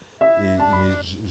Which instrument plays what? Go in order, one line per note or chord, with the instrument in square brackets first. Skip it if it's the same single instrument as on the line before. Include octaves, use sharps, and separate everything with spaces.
[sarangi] E4 [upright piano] E5
[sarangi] D4 [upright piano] A5
[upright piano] B5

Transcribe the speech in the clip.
Et, mais